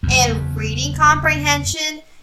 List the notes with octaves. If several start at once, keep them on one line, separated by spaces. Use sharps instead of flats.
F#1 E2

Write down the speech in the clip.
and reading comprehension,